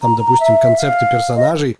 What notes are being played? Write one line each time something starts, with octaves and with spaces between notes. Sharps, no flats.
A#5
A#5
E5
F5
D#5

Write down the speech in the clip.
там, допустим, концепты персонажей,